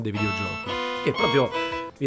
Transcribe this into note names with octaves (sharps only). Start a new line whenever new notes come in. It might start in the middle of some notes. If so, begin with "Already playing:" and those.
A3 E6
B3 F4
A#3 C#6
E4 B4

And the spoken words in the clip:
dei videogiochi e proprio vi